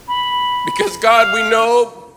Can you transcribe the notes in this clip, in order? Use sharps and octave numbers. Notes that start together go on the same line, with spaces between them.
B5
F5